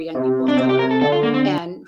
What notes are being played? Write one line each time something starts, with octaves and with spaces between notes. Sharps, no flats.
C3
D4
C3 C4
G4
A#4
A4
D3 A4
F4
A#3
C4